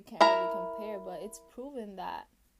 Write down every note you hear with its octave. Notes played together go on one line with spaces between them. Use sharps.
E4 A#4 A#5